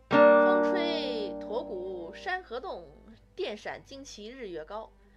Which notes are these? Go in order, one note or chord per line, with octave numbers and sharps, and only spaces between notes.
G3 A#3 D4